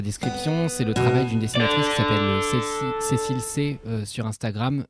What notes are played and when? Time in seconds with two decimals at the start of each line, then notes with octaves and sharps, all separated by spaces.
0.23 B3
0.96 B2
1.55 A4 D5